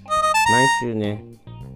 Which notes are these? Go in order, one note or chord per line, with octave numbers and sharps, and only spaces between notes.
D#5
D#5
A5
A#5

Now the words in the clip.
毎週ね、